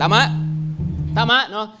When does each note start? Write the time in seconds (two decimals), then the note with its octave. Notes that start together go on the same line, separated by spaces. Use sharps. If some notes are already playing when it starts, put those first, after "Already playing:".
Already playing: D#3
0.79 F1 D#2 D3 F3
0.89 D#3
0.98 D3
1.07 D#3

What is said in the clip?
Tama? Tama, no?